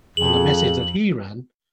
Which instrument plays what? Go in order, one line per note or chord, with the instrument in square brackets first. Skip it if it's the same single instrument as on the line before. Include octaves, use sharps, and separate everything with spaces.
[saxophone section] F2 [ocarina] G#4 [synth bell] F#7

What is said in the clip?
on the message that he ran